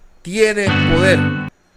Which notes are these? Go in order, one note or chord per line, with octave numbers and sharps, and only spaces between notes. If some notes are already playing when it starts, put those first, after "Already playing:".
G2 D3 B3 C4 F#4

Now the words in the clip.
tiene poder.